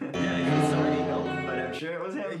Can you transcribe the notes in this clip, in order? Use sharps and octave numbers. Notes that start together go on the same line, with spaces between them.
F2
D3 G#3
F#4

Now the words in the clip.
Yeah, read he's his work? somebody- Nope, but I'm sure it was him.